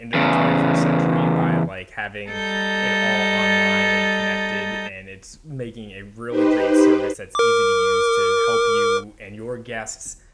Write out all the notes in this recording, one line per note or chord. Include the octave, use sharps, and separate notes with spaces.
E2 C#3
G3 A4 D#5 A#5 G6 A6
D#4 G4 B4 C5
A#4 D6